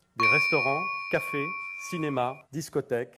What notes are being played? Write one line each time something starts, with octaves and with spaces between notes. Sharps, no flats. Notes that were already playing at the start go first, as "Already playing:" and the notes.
C#6 D7